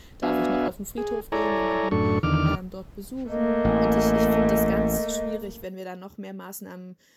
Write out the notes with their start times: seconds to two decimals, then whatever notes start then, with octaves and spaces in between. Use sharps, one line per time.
0.23 B3 D4 F#4 E5 F5 G#5
0.98 G#4
1.32 E4 A4 C#5 D5 G#5 A#5
1.91 F#2 A2 D4 A4 C#6
2.23 E2 D3 D#3 D6 F6
3.29 A3 A#3 D#5
3.65 A1